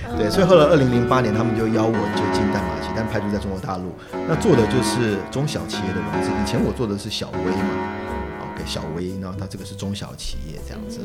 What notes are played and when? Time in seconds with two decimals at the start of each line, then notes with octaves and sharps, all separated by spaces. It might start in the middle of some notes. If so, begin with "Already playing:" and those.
0.14 E3
0.34 F#3
0.53 D3
0.93 B2
1.33 A2
1.73 A2
1.94 G#2
2.13 F#2
2.33 F#2
4.13 F#2
4.33 G#2
4.53 G#2
4.73 A2
5.73 G#2
6.13 F#2
7.33 F#2
7.46 G#2
7.60 F#2